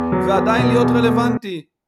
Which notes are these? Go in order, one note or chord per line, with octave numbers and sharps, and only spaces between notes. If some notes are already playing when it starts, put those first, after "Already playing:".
Already playing: E2
F#3
E2
B2
E2
A3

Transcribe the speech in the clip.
ועדיין להיות רלוונטי.